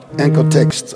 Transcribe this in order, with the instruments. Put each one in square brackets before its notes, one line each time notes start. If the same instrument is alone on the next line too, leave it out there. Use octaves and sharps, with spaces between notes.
[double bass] D#3